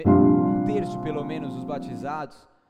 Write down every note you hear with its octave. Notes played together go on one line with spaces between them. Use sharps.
A#1 C3 G3 D4 F5 C6